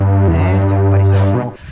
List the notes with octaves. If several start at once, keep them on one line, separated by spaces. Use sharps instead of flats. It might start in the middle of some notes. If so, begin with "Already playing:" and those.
Already playing: G2
E2
F#2
G2
B2